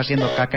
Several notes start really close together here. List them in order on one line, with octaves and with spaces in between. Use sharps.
A4 D#5 F#4 C#5